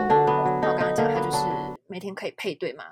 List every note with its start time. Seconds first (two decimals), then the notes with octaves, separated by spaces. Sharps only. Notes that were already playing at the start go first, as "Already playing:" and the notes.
Already playing: F#4
0.10 D3 D4
0.27 F#3 B3
0.46 F#3
0.62 D3 D#4
0.80 D3 D#4
0.98 D3 A#3
1.15 F#3 B3
1.33 F#3 D4
1.50 F#3